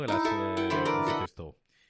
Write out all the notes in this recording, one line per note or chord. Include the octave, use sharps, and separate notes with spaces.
D#4 E4
E4 A4 E5 G#5
E4 F#5 G5
D3 E3 C5 B5
A#4 B4 D5 A#5
F#4 A4 D#5 B5